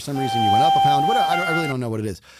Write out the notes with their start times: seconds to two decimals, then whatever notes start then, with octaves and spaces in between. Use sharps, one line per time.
0.17 G5
1.04 G5
1.33 F5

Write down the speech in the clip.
some reason you went up a pound. What I, I really don't know what it is,